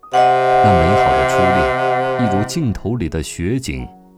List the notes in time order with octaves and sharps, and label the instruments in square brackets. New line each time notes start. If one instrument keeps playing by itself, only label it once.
[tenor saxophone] C3 [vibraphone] D#5 F#5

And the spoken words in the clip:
那美好的初恋，一如镜头里的雪景，